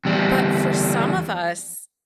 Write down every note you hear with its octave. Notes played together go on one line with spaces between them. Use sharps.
E2 G3